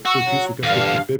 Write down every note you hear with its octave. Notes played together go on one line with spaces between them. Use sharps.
F#4 C#6 E6
F#3
E2 G2 D3 F5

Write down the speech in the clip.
focus sur ce que tu fais